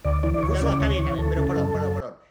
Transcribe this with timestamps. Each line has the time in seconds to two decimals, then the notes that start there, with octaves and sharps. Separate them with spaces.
0.05 D2 D5
0.23 E3 D5
0.34 D5
0.43 D2 C#5
0.61 C#3 D5
0.80 D2 C#5
0.99 E3
1.18 D2 A4
1.37 C#3
1.56 F#2
1.74 F#2